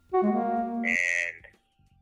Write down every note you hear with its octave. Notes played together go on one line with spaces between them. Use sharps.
F#4
G#3
A#3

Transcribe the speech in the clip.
and